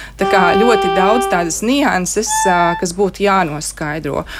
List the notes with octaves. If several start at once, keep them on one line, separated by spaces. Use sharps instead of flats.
G4
A5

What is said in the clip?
Tā kā ļoti daudz tādas nianses, kas būtu jānoskaidro.